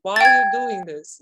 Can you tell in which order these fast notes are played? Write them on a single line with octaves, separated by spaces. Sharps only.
A6 G5 G#6